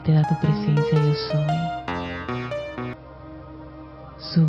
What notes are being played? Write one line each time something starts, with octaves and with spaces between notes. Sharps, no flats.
G#5
G#3
A#4
A4
D#5
F5
F2
B2
D5
B2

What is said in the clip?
te da tu presencia yo soy. Su